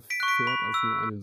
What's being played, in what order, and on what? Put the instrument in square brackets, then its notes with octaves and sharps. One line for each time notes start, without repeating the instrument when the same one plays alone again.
[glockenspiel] B6 D7
C#6 F#6
B6 D7
B5
E6